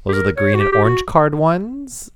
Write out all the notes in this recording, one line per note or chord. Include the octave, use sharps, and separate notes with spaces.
G4
A#4
C#5
F#4
G4
G4
F#4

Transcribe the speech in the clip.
those are the green and orange card ones.